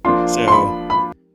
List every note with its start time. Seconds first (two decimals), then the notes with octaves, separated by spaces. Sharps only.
0.05 F3 A#3 D4 F4 C6
0.48 C6
0.52 B5
0.90 B5